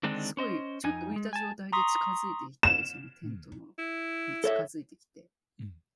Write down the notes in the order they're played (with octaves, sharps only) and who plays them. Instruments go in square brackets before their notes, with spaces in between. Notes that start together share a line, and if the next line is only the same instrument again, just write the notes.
[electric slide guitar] D3 D#3 G#3 C4 D4 D#4
C#4 C5 D#5
F2 D#4 G#5
G#3
G#5 A5
[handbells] A#5 C6 C#6 D#6 B6
[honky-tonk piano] E7
[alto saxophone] E4
[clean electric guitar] A4 C#5 E5